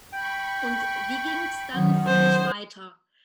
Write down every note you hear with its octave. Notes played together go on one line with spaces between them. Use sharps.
G5 B5 C#6
F#2 D#3 B3
C5